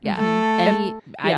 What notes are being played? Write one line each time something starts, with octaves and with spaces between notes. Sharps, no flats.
A3 A4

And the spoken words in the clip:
Yeah. Mhm. Any, I yeah.